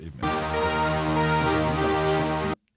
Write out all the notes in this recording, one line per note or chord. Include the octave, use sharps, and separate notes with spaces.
D#2 D#3 G4
A#4
D#2 D#3
A#4
D#2 D#3 G4
G4
D#2 D#3 G4